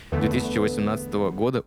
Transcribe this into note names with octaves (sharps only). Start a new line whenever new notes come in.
E2 D3 A3 B3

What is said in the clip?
2018 года.